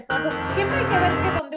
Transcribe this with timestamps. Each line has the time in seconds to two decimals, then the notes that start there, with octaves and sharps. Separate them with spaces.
0.10 D#3 F#6
0.30 F2
0.50 C3
0.70 F#1
0.91 D#3
1.10 F2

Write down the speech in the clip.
son, siempre hay que ver que donde